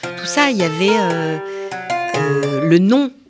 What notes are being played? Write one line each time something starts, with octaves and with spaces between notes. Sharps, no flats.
F3
A4
A#4
G3
F#3
F4
C#3
D5